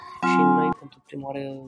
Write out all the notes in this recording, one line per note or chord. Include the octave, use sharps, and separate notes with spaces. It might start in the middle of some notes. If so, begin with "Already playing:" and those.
F#3 C4 F4 G#5